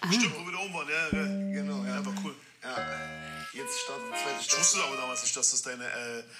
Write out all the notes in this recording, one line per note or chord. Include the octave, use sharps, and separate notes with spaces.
G3
D#2 C#5 F#5 E6 G#6 C7
G#6 D7
B4
G#3 D#4 F4
C5 D5
E5
D#5